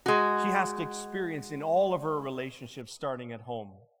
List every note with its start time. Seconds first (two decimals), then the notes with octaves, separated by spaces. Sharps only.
0.06 G#3 F#4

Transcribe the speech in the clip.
she has to experience in all of her relationships starting at home.